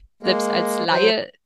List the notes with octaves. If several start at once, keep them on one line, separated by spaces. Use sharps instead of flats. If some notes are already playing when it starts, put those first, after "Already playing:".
G#3 A#3
F#3 C5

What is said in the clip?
selbst als Laie